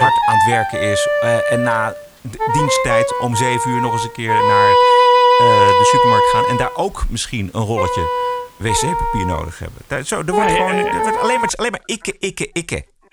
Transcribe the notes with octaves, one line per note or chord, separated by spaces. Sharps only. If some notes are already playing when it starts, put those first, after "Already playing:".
A5
A#5
G#5
A5
G5
D5
A4
A#4
B4
C5
C#5
B4
A#4
A#4
B4
C5
B4
A#4
A4
A#4
G#4
A4
G#4
A#4
A4
B4
A#4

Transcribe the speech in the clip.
hard aan het werken is eh, en na diensttijd om zeven uur nog eens een keer naar eh, de supermarkt gaan... en daar ook misschien een rolletje wc-papier nodig hebben. Daar, zo, er wordt gewoon eh, er wordt alleen, maar, alleen maar ikke, ikke, ikke.